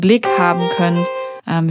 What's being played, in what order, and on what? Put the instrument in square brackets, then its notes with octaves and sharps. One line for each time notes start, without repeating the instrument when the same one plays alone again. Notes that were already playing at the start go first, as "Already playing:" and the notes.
[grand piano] G4 [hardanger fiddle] C5
[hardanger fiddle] A#4
C5